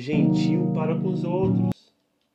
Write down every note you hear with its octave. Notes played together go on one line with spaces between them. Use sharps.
C3 D#3 F#3 A#3 D#4
A#2 F#3 C#4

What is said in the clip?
gentil para com os outros.